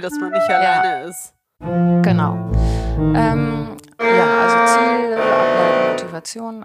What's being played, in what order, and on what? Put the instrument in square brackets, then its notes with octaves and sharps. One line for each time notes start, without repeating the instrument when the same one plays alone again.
[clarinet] D4
E5
F#5
[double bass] F3
A2
A1
D#3
D3
[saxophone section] A2 C3 F3 A#3
G2 B2 D3 D#3 A3 C4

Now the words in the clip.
dass man nicht alleine ja, ist. Genau. Ähm, ja, also Ziele ableiten, Motivationen